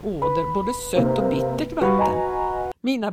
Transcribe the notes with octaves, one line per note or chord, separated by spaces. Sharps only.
B4 B5
C3 A#3 A#4
G3 F#4 B4 F5
D#5 G#5 A#5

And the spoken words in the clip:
åder både sött och bittert vatten. Mina